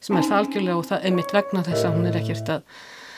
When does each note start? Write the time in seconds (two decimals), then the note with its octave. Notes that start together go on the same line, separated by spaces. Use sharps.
0.11 C4 C#4 D#4 G#5
1.11 C#5 C#6
1.71 A2 G4 A#4 D#5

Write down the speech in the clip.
sem er það algjörlega og það er mitt vegna þess að hún er ekkert að